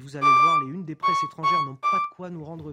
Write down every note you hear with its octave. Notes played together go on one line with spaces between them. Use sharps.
D6
C#6
C#6
D6